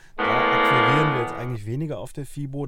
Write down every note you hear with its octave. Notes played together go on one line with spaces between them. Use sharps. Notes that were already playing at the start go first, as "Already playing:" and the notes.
A2 G#3 A#3 B3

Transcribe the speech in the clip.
Da akquirieren wir jetzt eigentlich weniger auf der FIBO.